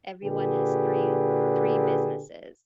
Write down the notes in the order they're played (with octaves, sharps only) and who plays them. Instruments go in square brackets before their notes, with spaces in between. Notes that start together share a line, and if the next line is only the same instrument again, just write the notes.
[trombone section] A#2 D3 G4 G#4 B4